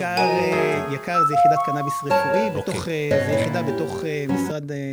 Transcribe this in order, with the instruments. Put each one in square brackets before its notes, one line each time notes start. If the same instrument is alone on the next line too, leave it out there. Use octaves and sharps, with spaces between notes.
[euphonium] F#3 [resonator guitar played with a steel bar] A#4 D#5 [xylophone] G#5
[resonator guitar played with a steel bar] A3 [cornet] G#4
[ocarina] E6
F5
C#6
[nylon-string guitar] A#4 C#5 A5
B4
B2 B4 C#5 D#5
A#2 E4
G4
F#3 C#4 B4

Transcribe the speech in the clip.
אומר? אה, כן. יקר זה יחידת קנאביס רפואי, אוקיי. בתוך, זה יחידה בתוך משרד,